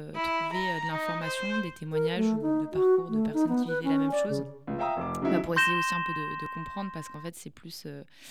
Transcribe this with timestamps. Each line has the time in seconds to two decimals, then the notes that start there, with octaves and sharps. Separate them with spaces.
0.16 E4
0.52 A#5
0.92 D#4
1.23 C5
1.93 A#4
2.16 A3
2.42 D#4
2.73 F#4
3.09 A3
3.34 D#4
3.48 B3
3.67 B4
3.84 C#4
4.11 D5
4.29 C#3
4.67 C#2
4.79 E5 F5 G5 A#5 D#6 E6
4.97 F1 D6
5.21 C#3 F#3 C4 D#4 E4
5.56 C6 G6 A#6 E7 G7